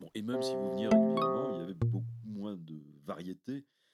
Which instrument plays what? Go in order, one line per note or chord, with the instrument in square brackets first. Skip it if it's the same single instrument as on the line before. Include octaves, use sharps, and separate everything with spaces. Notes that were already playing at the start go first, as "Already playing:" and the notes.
[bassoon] C3
[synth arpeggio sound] A3 E5
C#6 D#6
A#2